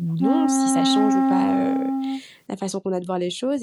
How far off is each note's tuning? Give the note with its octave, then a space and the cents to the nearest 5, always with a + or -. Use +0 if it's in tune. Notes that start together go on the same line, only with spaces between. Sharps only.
C4 +40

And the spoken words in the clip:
non, si ça change ou pas la façon qu'on a de voir les choses.